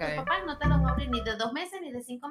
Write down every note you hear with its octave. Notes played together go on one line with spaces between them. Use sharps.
D5
C2 C3 E3 D5
D5
E5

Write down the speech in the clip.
tus papás no te los van a abrir ni de dos meses, ni de cinco